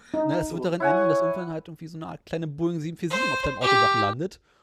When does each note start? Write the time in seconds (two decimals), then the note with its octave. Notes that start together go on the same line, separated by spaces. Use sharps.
0.14 D#4
0.80 E4 C#5 F#5 G#5
3.10 C5
3.61 G4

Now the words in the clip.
Na, es So. wird darin enden, dass irgendwann halt irgendwie so eine Art kleine Boeing 747 auf deinem Autodach landet